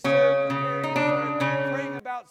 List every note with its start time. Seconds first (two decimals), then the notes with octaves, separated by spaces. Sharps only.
0.04 C#3 C#4
0.50 C#3
0.83 D#4
0.96 C#3 D4
1.40 C#3 C#4